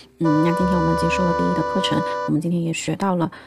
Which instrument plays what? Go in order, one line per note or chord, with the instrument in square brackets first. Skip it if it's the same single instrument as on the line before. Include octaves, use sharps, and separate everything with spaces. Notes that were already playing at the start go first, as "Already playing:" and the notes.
[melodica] B4 D5